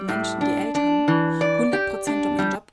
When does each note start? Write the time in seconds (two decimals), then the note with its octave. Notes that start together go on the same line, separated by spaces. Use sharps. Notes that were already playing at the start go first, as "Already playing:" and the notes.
Already playing: G3
0.09 A2
0.41 D4
0.75 D4
1.08 E3
1.41 D5
1.73 G4
2.07 D4
2.39 G3